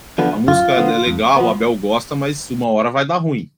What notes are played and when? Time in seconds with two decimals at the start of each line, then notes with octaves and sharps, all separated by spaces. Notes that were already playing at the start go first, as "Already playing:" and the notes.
0.18 D3 F3 B3
0.48 F#2 F4
0.77 D3 F3 B3
1.06 F2
1.36 F3 B3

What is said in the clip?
a música é legal, o Abel gosta, mas uma hora vai dar ruim.